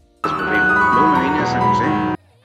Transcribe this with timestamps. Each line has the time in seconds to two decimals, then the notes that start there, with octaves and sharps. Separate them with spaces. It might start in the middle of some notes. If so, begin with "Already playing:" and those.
0.24 D#2 E6
0.39 F#6
0.47 D#3 F#3
0.54 F#6
0.69 G#2 D#6
0.76 B5
0.81 C#6
0.92 D#3 B5
0.97 F#3
1.15 E2 A#5
1.38 B2 F#3
1.61 G#2 B5
1.83 D#3 F#3